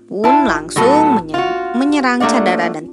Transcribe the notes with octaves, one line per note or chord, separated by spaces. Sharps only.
E4 A5
A2 F#3 B3 A4
F4 F#4
A3 A#3 D4 D5 F#5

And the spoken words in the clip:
pun langsung menyerang Cadara dan